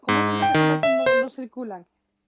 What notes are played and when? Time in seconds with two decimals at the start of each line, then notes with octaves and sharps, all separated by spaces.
0.09 G#2
0.42 G5
0.54 D#3
0.83 E5
1.06 C5